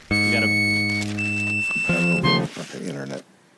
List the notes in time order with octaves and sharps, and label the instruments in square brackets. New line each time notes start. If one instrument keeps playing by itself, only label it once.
[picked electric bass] G#2 [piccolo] C#7
[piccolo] E7
[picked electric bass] F3
[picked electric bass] C#3 F3 A3 [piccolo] C6